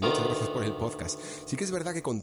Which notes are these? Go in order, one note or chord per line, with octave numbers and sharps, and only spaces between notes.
D2 D#3 B3 F4 F#4 A#4